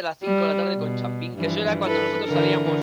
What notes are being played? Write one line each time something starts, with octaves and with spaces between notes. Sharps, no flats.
G3
B2
G2 E3 F3
E3 A4 B4
D3 E3 A#4